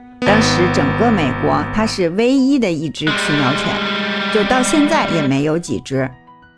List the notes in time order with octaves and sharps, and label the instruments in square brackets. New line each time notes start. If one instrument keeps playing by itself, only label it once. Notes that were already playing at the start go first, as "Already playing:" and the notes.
[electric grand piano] G#1 B3
[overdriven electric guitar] G3 G#3